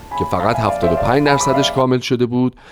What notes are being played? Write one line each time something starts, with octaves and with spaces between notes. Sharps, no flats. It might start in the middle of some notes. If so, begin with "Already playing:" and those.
Already playing: A5
G#5 B5
F5 A5
E5 G#5
D5 F5
C5 E5
D5 F5
G#5 B5
B5 D6
E5
D5 F5